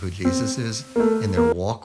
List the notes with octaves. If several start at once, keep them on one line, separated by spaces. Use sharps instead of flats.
C4
A#3
A3
A#3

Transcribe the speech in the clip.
who Jesus is, in their walk